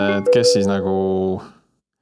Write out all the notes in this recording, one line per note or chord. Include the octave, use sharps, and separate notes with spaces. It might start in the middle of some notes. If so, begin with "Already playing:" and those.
Already playing: D4
G4
B4
B4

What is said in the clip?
et kes siis nagu äh,